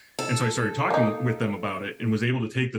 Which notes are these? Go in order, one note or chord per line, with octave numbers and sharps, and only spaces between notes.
A4
A#3 D#4